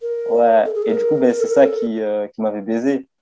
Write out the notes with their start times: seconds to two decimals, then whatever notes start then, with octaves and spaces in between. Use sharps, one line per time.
0.02 A#4
0.65 A4
0.75 G#4
0.82 A4
0.90 A#4
1.30 A#4
1.40 A4
1.51 A#4
1.63 A4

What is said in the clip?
Ouais, et du coup, ben, c'est ça qui, euh, qui m'avait baisé.